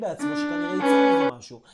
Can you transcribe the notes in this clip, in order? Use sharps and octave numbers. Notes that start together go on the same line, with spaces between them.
D4
C#4 B4